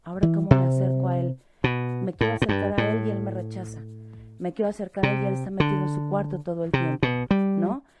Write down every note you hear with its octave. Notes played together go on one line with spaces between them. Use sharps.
E3
C3
B2
A2
A2
G2
A2
C3
D3
C3
B2
G3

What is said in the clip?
¿Ahora cómo me acerco uh -huh. a él? Me quiero acercar a él y él me rechaza. Me quiero acercar a él y él está metido en su cuarto todo el tiempo. ¿no?